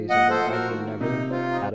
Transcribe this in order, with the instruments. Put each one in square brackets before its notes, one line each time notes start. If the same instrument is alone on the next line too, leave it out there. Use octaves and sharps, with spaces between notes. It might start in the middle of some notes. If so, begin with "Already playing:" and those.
Already playing: [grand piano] F3
[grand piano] A#3 [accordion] D#5 F#5
[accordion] A4 C5
[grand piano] A#3
[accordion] F#4 A#4
[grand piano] D#3
[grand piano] C3 [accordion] D#4
[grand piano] C4 [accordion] F4
[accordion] D#4